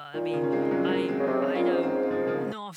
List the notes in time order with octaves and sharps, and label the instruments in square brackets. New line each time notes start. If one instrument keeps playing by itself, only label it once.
[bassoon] A#2 [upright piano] D#3
[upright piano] C#3
C#4
G#3 C4
F#3 A#3
F#3 A#3
G#3 C4
[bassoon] C#3
[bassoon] C3 [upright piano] C4 D#4
[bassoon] C#3
[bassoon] A#2 [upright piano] C#4 F4
[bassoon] G#2
[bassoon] G#2 [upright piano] G#3 C4
[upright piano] F3
D#3
C#3 F3